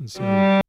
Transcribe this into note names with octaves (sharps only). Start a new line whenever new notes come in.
G3